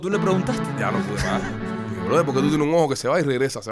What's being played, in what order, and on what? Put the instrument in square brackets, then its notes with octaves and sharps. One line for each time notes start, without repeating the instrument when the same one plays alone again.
[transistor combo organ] E3 A3
C#3
E3 A3
C#3
G3 C#4 F#4
C#3
G3 C#4 F#4
A2
F#3 A3
A2
F#3 A3
C#3
G3 B3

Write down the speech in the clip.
¿Tú le preguntaste? Ya no pude más. Le digo, brother, ¿por qué tú tienes un ojo que se va y regresa, se